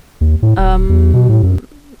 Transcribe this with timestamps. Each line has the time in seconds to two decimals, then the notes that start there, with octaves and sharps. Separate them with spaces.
0.21 D#2
0.42 A2
0.58 D#1
0.89 E2
1.14 B2
1.29 A2
1.43 F#2